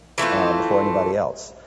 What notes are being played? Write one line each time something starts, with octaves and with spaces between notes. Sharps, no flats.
E3 A3 C4 F4